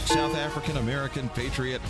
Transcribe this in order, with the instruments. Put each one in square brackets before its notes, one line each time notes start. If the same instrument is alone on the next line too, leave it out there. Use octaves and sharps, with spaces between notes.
[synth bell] E4 A#4 A5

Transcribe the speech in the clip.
South African American patriot